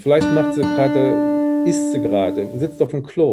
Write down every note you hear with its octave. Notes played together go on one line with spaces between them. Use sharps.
D4
D4